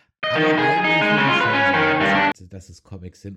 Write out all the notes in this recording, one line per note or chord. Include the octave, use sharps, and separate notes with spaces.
D#5
D#3
G#4
D#4
G#3
C#3
F4
B4
C#4
D#3
G2
D4